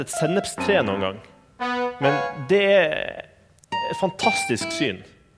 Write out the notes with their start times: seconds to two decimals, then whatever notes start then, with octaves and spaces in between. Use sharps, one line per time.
0.13 E5 F5
0.58 F#2 C4 A5 D#7
1.60 B3
2.02 B4 C#5 F5 F#5 G#5
3.72 A#5
4.23 G5
4.61 E4